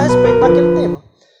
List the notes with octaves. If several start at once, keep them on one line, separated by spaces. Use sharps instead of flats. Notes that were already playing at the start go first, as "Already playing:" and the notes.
Already playing: B2 F#3
B4
A#4
D3 F3 B4